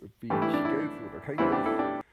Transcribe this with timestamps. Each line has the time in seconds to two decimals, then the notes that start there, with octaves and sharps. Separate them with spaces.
0.30 G2 E3 A3 G4
0.42 E4
0.54 D4
0.65 E4
1.38 E2 E3 G3 C4 E4
1.52 D4 G4
1.66 E4 A4
1.79 D4 G4